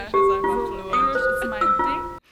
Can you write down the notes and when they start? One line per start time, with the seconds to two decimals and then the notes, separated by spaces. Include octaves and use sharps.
0.14 G4
0.44 F4
0.93 D#6
1.15 C5
1.61 E6
1.79 F4